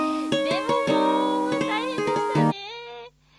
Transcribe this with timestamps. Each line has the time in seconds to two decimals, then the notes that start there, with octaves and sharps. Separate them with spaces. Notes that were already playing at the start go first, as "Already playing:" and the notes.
Already playing: C4 D#4 D#5
0.32 C#5
0.51 C5
0.69 C#5
0.87 G3 C4 D#4 C#5
1.52 C#5
1.61 C5
1.98 G#4
2.07 A#4
2.16 G#4
2.35 D#3 G3 A#3 A#4